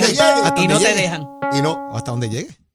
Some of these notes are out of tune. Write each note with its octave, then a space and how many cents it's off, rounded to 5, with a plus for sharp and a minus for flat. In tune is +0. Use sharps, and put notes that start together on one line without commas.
C#4 +10
C#4 +10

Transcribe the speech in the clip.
dejan. Y no te dejan. Y no, hasta donde llegue.